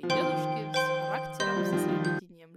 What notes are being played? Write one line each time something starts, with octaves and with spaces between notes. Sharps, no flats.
F3
D#3 C5 G5 C6
C5 G5 C6 G6
G3 D#5 C6 G6
F3
D#3
F3
G6